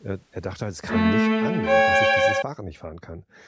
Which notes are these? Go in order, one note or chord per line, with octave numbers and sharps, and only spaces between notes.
A3
C#5 G5